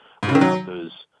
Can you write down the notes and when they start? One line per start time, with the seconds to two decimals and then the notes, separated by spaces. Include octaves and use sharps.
0.23 G#2
0.29 C#3
0.35 D#3
0.41 F#3